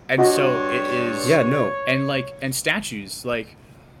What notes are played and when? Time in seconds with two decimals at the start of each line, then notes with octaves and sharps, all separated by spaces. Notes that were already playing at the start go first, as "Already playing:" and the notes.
0.18 G2 D4 F#4 C#5 D#5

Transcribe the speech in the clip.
and so it is yeah, no. and like and statues like